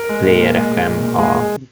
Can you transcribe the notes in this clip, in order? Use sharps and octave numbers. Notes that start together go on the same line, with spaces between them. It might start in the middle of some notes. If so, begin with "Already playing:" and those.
Already playing: A#4
G#3
A#2
A#2
G#3
G#3
A#2
A#2
G#3 G#4
G#3